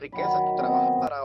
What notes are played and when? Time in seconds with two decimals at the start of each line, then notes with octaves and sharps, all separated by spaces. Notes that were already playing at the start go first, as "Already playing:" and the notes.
0.12 D#3 F#3 B5
0.58 B3 C4 D#5